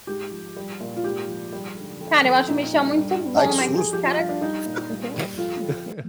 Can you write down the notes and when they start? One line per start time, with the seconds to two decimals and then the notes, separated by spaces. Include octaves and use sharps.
0.07 G#2 G4
0.31 F3
0.57 G3
0.80 A#2
0.96 F4
1.04 G#2 G4
1.28 F3
1.53 G3
1.77 D3
2.00 F2
2.24 F2
2.48 A#2 D#4
2.73 G3
2.97 G2
3.20 G2
3.45 F2 G#4
3.61 G4
3.69 F2
3.77 G#4
3.93 F3 G4
4.05 F4
4.17 G2 F4
4.29 D4
4.41 G3 D#4
4.66 A#2
4.90 G3
5.14 G3
5.38 F2 F4
5.61 F2